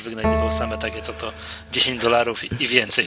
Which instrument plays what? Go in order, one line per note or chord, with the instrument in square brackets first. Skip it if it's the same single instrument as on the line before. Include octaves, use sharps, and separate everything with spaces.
[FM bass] D#2 [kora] A3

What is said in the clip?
wynajdywał same takie, co to 10 dolarów i więcej